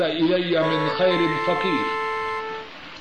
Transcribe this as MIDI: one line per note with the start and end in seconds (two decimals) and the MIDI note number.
0.61 2.66 69
0.61 0.91 71
0.61 0.91 73
1.10 2.38 84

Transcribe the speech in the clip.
الی من خیر فقیر۔